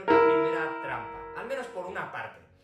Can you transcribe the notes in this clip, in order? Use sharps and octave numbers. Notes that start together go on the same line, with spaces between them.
E4 A#4